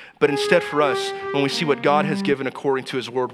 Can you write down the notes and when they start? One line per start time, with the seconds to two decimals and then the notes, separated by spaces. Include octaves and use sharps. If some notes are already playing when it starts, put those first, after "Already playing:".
0.23 G#4
0.83 G4
1.50 A#3
1.91 G3